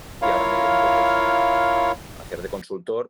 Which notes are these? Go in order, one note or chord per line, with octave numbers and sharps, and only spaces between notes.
E4 F4 A#4 C#5 F5